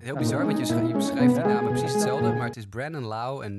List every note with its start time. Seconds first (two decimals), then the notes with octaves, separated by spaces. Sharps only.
0.19 A#2 D#4
0.39 C#4
0.44 G#3 D#4
0.69 A#2 E4
0.94 G#3 C#4
1.19 B2 B3
1.45 G#3 G#4
1.70 B2
1.95 G#3
2.21 A#2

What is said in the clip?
Heel bizar, goed. want je, je beschrijft die ja, namen precies hetzelfde, maar het is Brandon Lau en